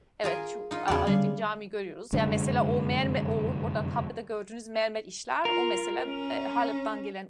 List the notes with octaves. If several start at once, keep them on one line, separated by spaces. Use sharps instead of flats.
F4 G#4 A#4
D#4 F4
E2 C#3 B3 F#4 D5 A5
D3 G3 F5
F1 F#2 D3 G#3
F4 A#4
C#4